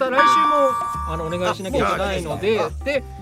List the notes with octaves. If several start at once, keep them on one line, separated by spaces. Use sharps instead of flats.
A#5 C#6 D6 F#6 G#6